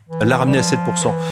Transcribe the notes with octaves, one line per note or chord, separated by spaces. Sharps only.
E3
G3
F3
E3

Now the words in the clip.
Elle l'a ramené à 7%.